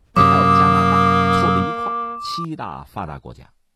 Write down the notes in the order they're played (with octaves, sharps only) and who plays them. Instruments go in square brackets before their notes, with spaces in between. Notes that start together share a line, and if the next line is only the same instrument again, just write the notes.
[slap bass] F#2 C3 F#3 [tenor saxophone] A#3 [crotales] D6 [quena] D#6